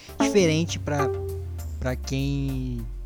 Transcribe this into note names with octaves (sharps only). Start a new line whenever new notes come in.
A3 C#4
G4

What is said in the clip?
diferente para para quem